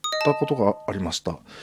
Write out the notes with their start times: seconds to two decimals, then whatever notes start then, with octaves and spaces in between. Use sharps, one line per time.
0.04 D#6
0.12 D#5
0.21 A5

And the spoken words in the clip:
たことがありました、